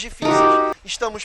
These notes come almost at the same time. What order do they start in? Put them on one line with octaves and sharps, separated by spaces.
D#4 A#4 F#4 G4